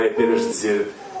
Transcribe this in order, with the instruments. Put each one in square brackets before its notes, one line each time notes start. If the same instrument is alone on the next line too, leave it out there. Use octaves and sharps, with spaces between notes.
[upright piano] A#3 A#4